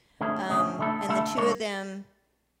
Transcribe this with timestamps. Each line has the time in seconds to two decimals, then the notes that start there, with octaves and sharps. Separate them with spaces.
0.21 D3 A3 C#4 G#4
0.50 D3 A3 C#4 G#4
0.79 D3 A3 E4 A4
1.09 D3 A3 E4 A4
1.37 G#3 D4 A4 C#5